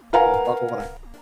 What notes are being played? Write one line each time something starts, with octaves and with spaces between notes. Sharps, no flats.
A#4 B4 F5 F#5 G#5 A#5